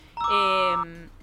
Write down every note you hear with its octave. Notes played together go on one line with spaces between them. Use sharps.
A#5 D6 E6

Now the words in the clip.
Eh,